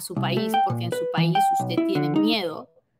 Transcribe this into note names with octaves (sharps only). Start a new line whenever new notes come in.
C2
A3
G5
A#2
B4
E3
G5
B1
E4
D3
D#4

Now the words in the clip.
su país porque en su país usted tiene miedo,